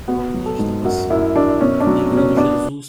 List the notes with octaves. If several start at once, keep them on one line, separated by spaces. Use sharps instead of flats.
B3 F#4
F#3
A4
G#2
F#2 F#4
F#2 E4
F#2 D4
B2 C#4
D4
F#3
B2
C#4
B3 D4